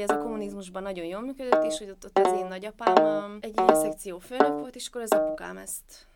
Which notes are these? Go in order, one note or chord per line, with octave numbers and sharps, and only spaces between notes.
D3
D#3
G3
F#3
F#3
D#3
F#3
D#3
D3
D#3